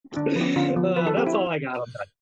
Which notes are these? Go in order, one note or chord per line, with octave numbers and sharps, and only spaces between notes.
D3 D4
F3
B3
D3 F4
F3 B3
F3 B4
A4
C4 G4
E4